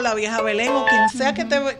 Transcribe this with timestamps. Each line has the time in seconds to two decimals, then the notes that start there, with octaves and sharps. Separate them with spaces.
0.38 C#5
0.67 A3 C5
0.87 A5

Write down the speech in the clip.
la vieja Belén o quien sea que te...